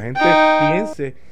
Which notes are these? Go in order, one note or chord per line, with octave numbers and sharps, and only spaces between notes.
D#4 G5